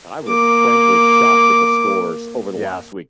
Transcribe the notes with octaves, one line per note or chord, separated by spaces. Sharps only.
A#3 D6